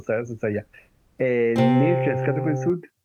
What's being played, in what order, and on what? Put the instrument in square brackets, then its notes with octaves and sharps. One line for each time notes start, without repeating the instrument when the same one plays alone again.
[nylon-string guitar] C3 C4